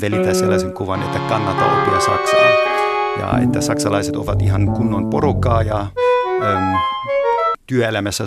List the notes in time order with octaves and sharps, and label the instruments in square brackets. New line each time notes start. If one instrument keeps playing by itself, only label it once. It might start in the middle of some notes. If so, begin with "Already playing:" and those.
[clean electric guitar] F#3
[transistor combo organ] C#3 F3
[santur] G4 [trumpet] G#4
[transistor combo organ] F#4 [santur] G4 D5 F#5 [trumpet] C5
[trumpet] D#5
[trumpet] G#4 [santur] G#5
[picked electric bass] B2
D3
G1
A2
F#2
F#1
[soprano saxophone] B4
F#4
E5
G#5
C6
C#5
A#4
E5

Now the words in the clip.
velitä sellaisen kuvan, että kannattaa oppia Saksaa. Ja että saksalaiset ovat ihan kunnon porukkaa ja ähm, työelämässä